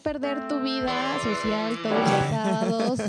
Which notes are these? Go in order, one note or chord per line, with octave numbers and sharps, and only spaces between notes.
A3 C4
E2 E3 D5 C6
B2 D#3 G3 F4 B4 C#5